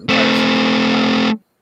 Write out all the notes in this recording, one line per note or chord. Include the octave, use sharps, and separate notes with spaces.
A3 C4